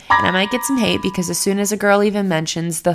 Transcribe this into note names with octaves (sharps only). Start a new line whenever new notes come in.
A#5 B5 D6 G#6 A#6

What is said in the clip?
and I might get some hate because as soon as a girl even mentions the